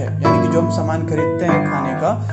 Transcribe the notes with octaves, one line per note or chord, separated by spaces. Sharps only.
F#2 A#2 E4 B5 C#6
B4
G1 C7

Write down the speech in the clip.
है, यानी कि जो हम सामान खरीदते हैं खाने का,